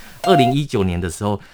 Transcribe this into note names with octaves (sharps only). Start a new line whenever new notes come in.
F5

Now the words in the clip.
二零一九年的时候，